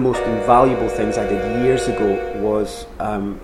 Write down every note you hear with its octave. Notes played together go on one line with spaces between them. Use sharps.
A#3 F#4 B4 D5 D#5 A#5